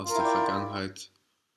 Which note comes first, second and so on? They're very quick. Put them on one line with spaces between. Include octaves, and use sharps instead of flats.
F4 A#4 E4 G5 D5